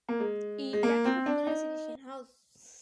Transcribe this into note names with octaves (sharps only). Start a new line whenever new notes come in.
A#3
G#3
G#3
A#3
C4
D4
D#4